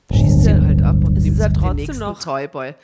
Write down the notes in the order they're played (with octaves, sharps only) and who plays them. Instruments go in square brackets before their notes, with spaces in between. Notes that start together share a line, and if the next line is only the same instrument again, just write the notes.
[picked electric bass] D1 G1